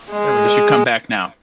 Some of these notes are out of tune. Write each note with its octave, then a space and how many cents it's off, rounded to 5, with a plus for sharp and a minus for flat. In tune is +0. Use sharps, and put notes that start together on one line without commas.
G#3 -5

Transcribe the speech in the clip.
There we go. You should come back now.